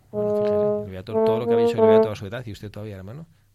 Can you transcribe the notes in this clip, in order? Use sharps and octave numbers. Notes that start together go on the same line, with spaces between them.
G#3
A3
A#3
A3